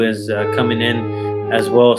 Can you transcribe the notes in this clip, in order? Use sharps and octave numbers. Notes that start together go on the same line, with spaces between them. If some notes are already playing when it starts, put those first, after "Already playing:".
Already playing: G#2
A4
G#4
F2 G4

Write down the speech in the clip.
is uh, coming in as well.